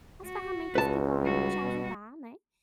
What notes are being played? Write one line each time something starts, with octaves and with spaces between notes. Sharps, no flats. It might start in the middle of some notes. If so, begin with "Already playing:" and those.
F#4
C#2 B4 A5
G3 F#4
B2